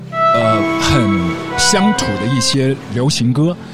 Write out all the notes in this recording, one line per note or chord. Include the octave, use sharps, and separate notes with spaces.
E5
E4 C#6
B4 F#5
C5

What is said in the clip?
呃很乡土的一些流行歌，